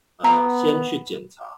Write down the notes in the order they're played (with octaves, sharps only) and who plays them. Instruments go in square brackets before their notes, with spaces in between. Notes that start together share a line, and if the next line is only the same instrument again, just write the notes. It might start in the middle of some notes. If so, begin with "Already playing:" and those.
[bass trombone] B3 [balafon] A#5